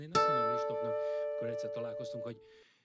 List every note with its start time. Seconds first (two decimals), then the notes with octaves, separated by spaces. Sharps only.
0.15 A4 D5